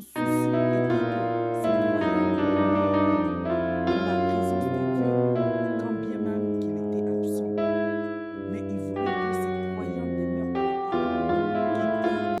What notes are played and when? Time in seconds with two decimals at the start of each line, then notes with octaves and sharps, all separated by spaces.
0.16 B2 D#4
0.53 E4
0.89 A#2 F4
1.64 G#2 E4
2.01 F#2 D#4
2.38 G2 D4
2.56 D#4
2.75 G2 D4
2.94 D#4
3.12 F2
3.45 E4
3.50 F4
3.86 F#2 F4
4.62 C3
4.98 B2
5.35 A#2 E4
5.72 A2
6.09 G#2
7.58 E4
8.33 G2
8.96 G4
9.06 F#2 F#4
9.81 F2
10.55 G4
10.92 E2 F4
11.29 G#2 F4
11.55 E4
11.66 A2
11.79 E4
12.03 G#2 F4